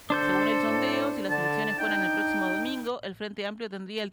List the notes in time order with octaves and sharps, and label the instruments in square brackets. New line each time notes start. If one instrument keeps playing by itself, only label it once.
[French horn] D3 [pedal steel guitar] D4 C5 G6 [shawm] A4
[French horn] A2
[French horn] D3 [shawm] A5
[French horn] D#4 [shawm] G5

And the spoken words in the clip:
Según el sondeo, si las elecciones fueran el próximo domingo, el Frente Amplio tendría el